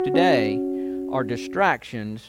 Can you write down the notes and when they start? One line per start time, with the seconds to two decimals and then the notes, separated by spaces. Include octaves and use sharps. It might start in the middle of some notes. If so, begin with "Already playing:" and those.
Already playing: F#4
0.14 C#4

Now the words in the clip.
today are distractions